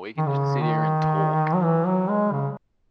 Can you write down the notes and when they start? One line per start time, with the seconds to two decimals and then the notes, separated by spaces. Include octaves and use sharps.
0.18 D#3
0.27 C#3
0.61 D#3
1.55 F#3
1.64 E3
1.86 F#3
2.09 G#3
2.32 C#3